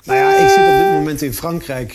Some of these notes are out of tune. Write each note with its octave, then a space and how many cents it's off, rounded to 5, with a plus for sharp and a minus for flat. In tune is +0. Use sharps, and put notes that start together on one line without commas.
G4 -5